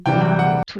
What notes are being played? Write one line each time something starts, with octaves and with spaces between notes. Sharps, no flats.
C3 E3 G3 G5
G5
F#5